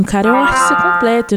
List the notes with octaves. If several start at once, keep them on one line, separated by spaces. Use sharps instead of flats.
F3
G3
F4
C4
F3